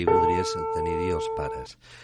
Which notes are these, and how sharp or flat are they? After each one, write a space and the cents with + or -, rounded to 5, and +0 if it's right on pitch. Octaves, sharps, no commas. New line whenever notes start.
A4 +20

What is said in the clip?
hi voldries tenir-hi els pares.